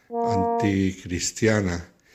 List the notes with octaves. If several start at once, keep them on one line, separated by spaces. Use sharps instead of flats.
A#3